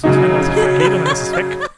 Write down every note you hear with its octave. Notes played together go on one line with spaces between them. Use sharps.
C#3 F#3 D#4